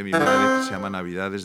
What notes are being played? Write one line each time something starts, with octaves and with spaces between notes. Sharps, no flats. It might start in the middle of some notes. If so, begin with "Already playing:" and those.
E3
D3
C4